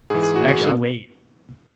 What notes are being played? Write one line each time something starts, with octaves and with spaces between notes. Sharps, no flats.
G#2 E3 G#4
G#4
F#4
G#4